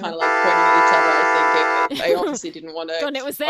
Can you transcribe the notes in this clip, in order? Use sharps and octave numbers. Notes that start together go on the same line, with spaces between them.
E4 G4 A4 B4 F5 A5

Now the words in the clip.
kind of like pointing at each other. I think it, they obviously didn't want And it to was them.